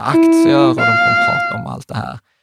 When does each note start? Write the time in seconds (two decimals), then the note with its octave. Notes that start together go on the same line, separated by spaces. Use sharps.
0.11 E4
0.79 F5